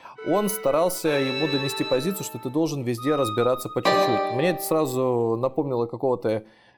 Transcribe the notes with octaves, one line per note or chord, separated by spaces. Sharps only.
A4 F#5 B5
G4 A4 C#5 A5 E6
D#4
D#6
G4 D5 D#5